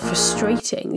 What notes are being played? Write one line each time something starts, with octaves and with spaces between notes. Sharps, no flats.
A#1 A#2 A#3
G#4
F4
A#2 A#3 D#4